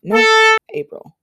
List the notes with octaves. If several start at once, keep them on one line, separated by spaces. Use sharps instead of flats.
A4